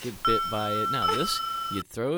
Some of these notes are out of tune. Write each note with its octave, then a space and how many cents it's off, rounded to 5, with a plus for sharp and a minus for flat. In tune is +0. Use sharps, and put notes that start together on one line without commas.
E6 +35
E6 +0